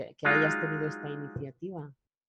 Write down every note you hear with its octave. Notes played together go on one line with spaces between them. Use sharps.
F#3 G#3 D4 D#4 F4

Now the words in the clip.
hayas tenido esta iniciativa